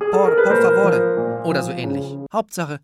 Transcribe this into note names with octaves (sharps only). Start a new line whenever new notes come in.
G#4
A4
A#4
B4
A#2 A#4 C5
F3
A#2
F3
C#3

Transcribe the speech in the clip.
por, por favore. Oder so ähnlich. Hauptsache,